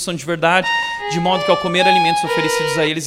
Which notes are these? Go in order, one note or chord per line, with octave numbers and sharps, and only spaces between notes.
A#5
G#4
D5
G#5
A#4 B4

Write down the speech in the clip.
são de verdade, de modo que ao comer alimentos oferecidos a eles,